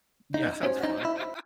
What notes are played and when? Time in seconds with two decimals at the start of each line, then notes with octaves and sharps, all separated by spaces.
0.34 D#4
0.63 C#4 F#4 C5 F#5
0.84 D#4
1.05 E4